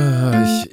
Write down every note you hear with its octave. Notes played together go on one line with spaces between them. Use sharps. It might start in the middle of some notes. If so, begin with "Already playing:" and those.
Already playing: E4
A3 F4